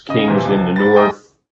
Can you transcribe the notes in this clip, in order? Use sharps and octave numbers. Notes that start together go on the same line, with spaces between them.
C#3 D#5
A#2 E3 F3 G4
C#2 F3
G#2 B5 A6
A3 G#4 D#5 G5 A#5